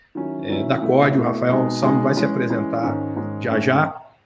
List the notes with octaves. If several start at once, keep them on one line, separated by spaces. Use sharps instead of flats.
D#3 F#3 C#4 E4
D#3 F#3 C#4 E4
B2 A3 E4
B2 A3 E4
B2 G#3 D#4 G#4
B2 G#3 D#4 G#4
E3 G#3 C#4
E3 G#3 C#4
G#2 D#3 G#3 C#4
G#2 D#3 G#3 C#4
G#2 D#3 A3 C#4